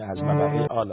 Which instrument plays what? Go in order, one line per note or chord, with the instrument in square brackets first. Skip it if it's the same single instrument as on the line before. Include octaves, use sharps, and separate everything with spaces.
[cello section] D3